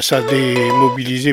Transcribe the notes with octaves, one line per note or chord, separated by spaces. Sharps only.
A4
C#5
B4
B5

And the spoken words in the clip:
ça a démobilisé